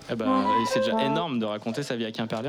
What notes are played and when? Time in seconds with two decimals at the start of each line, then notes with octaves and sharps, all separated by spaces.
0.24 C4
0.44 B5
0.69 C5
0.90 A3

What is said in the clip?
Eh ben, c'est déjà énorme de raconter sa vie à Quimperlé.